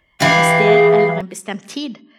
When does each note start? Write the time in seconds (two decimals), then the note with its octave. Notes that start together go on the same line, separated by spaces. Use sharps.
0.20 E3 G4 F5
0.60 G#4